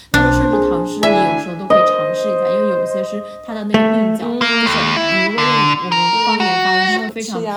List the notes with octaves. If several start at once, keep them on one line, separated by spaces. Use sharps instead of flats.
B1 A#2 C4 D4 C5
G#4
D2 D4 E4 E5 G#5
C5 D#5
A3
A#3
D#2
E4
D3
A#4
F#4